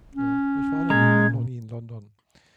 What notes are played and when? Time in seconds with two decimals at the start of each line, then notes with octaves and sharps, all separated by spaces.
0.14 C#4
0.90 A#2 G#3 A#5 G#6